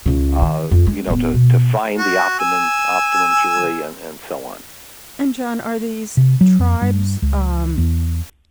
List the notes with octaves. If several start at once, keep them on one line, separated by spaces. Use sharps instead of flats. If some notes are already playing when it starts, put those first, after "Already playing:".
C#2 C#3
D#3
F2
G#3
D1 B3
B2
F#4
G#5 E6
C3
F#3
F2
G2
C#2
E2